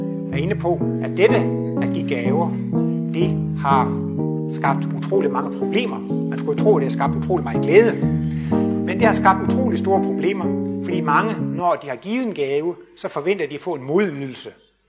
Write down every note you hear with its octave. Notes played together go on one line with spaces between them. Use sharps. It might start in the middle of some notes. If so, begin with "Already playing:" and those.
Already playing: E3 G3 C#4 G4 B4
E2 C#3 E3
B2 A#3 E4 G#4
B2 A#3 E4 G#4 B4
A#2 G3 C#4
B2 G3 A#3
E3 A#3 E4
E2 D#3 G#3
G2 E3 G#3 C#4 G#4
D#3 A#3 D#4 G4 A#4
D#3 G3 C#4
G3 C#4 G#4 B4
G3 B3 D#4 G4
E3 A#3 C#4 G#4
E3 A#3 C#4
E2 D#3 A#3
C#3 G#3 C#4 E4 G#4
E2 D#3 A#3
G#2 G3 A#3 D#4 G4
E2 B2 G3 A#3 D#4
G2 G3 A#3 E4
G3 B3 D#4 G4
G#2 G3 C#4 G#4
E3 A#3 D#4 A#4
C#3 G#3 C#4